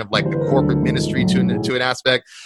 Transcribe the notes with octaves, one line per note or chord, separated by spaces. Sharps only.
G1 G2 E3 G3
C5
B4
A#4
D2 D3 F#3 A4
G#1 G#2 E3 G3
B1 A2 F#3
A2 F#3 G#4